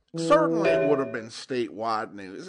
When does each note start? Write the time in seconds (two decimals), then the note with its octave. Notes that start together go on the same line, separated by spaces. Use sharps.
0.15 E3
0.65 G4 C#5 E5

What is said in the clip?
Certainly, it would have been statewide news.